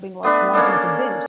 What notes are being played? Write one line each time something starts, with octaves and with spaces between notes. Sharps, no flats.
A3 B3 D4 B4
A#3 C#4 D4 A4